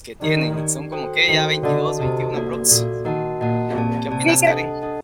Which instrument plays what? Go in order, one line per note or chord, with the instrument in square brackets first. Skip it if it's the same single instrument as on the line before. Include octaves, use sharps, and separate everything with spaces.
[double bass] D#3 [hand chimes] D#4 G4 D5
[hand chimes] D#4 G4 D5
F#4 A4 C5 G5
[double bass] D#3 [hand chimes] F#4 A4 C5 G5
[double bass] D3 [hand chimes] F#4 A4 D#5 A5
[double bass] C3 [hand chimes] F#4 A4 D#5 A5
[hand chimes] A#3 F#4 A4 D5
[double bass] A#2 [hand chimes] A#3 F#4 A4 D5
[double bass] D#3 [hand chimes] F#4 A#4 D#5 F#5 A5
[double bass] A#2 [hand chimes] F#4 A#4 D#5 F#5 A5
[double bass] A#2 [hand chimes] C4 G4 D5 A5
[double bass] C3 [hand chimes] C4 G4 D5 A5
[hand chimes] D4 A4 D#5 F#5 A5
D4 A4 D#5 F#5 A5